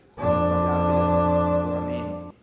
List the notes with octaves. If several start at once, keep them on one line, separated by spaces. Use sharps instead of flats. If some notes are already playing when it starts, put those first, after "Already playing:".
F2 D4